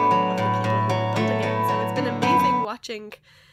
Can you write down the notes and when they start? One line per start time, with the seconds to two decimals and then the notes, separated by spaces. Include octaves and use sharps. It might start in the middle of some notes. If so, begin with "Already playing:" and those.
Already playing: A2 A3 B3 D4 E4
0.11 F#3
0.38 A2
0.64 A2
0.89 F#3
1.16 F#3 A3
1.42 A2 B3
1.69 F#3
1.96 D3
2.22 F#2 B3
2.39 B3